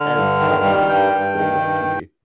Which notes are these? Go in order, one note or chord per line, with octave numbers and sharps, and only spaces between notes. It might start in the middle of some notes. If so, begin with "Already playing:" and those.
Already playing: D3 F6
G2
D#3
G3
G2 G5
G2
D#3
G2